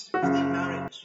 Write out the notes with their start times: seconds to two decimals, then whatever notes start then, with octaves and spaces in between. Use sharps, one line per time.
0.14 F#4
0.22 F#1 F#2 C#3 F4